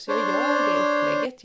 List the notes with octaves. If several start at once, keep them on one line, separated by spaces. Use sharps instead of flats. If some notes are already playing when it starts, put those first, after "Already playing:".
D4 C5 C#5